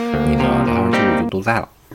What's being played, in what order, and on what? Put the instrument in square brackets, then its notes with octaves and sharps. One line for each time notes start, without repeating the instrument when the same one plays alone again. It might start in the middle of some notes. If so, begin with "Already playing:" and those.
Already playing: [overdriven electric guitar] A#3
[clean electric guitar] D2
C3 F3
A#2
G3 C4 D#4 G4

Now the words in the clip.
你的聊天记录就都在了。